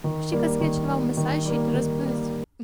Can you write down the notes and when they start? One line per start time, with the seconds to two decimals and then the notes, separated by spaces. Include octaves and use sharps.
0.04 D#3
0.32 G3 A#3
0.60 D#3
0.89 G3 A#3
1.17 D#3
1.46 G3 A#3
1.74 D#3
2.02 G3 A#3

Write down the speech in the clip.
Știi că scrie cineva un mesaj și îți răspunzi